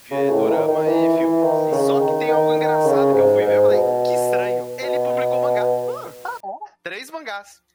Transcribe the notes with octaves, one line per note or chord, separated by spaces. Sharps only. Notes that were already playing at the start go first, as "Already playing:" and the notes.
C#3
A2
E3
D#3
D#3
E3
E3
D#3
C#3
D#3
D#3
D#3
C#3
G#2
G#2
B2
B2